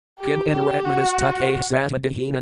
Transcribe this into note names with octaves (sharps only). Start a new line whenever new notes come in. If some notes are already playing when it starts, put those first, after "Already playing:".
G4
G4
F#4